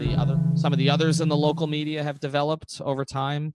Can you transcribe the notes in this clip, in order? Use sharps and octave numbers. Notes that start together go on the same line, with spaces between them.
C#3 E3 F3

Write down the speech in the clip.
in the other some of the others in the local media have developed over time